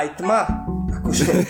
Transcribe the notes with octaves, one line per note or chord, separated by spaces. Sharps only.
F#5 A5 C#6
C#4
C#2 E3 F#3
D2
F2 F#3 B3 F4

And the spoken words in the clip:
aj tma, akože